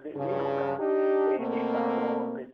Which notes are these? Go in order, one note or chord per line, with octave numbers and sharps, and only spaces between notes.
G2 C#3
D4 D#4 G4
B2 A3 A#3 C4